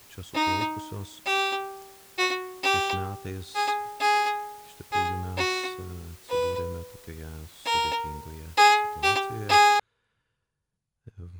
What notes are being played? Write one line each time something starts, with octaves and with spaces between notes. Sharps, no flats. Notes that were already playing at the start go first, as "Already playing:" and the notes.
D#4
G4
F#4
G4
G#4
G#4
G#4
F#4
B4
A#4
G#4
G4
G#4